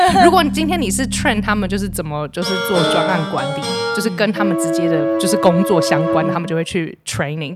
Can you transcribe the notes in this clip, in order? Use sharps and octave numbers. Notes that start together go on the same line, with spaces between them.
D#1 G3 C4
A#3 C#5
D#3 A3 D4 G#4 A4
G3
C#4
A#3 A#4 G#5
E4 C#5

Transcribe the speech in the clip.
如果你今天你是 train 他们，就是怎么就是做专案管理，就是跟他们直接的就是工作相关的，他们就会去 training。